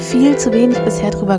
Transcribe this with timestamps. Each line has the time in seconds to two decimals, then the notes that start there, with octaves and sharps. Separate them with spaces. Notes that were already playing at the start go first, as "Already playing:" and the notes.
Already playing: F2 E3 G4 B4
0.10 F4 A4
0.25 C5
0.31 G4 B4
0.52 B4 D5
0.70 G2 E3 D5 F5